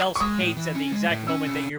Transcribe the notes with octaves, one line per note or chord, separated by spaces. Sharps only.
C#6
G#3 D#6
A2
E3
C#4
G#3
A2
C#4 E6
C3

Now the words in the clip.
else hates at the exact moment that you're